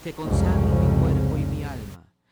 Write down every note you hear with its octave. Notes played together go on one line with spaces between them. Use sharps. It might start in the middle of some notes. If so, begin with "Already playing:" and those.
C2 F2 G#2 C#3